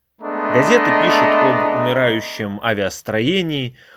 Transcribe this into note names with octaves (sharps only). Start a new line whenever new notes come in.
G#3 A3 B3 D4 D#5 A#5